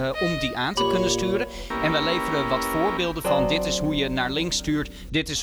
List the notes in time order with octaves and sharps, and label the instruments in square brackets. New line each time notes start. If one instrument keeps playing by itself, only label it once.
[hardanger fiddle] D#5
[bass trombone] A#2 [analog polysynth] G4 [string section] C#5 [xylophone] B5
[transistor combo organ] A#3 B3 C#4 E4 G4 A#4
[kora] F#3 C4 D4 D#5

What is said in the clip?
om die aan te kunnen sturen. En wij leveren wat voorbeelden van dit is hoe je naar links stuurt, dit is